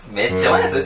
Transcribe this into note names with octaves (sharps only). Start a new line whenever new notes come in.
F#2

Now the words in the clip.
めっちゃ前ですよ。